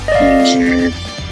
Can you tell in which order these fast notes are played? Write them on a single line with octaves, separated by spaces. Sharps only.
D#5 D5 F5